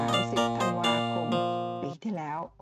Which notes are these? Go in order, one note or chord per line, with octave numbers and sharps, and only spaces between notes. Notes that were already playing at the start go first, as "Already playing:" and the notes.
Already playing: A#2
D#5
D5 F5
A#2 A#4 D5
C5 D#5
A#2 D5 F5
F3